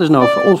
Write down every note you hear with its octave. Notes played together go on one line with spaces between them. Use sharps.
D5